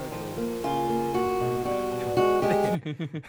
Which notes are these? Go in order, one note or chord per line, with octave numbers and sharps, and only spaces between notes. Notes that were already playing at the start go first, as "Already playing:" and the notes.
Already playing: D#3
F3
A#3
C#3 F4
A#3
A#3 F#4
B2
G3 F#4
B2
G#3 F#4
G#3 G4